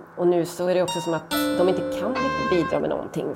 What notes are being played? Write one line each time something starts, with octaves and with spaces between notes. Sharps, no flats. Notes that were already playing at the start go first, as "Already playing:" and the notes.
A#5
F#2 D4 C5 E5
D#2 C5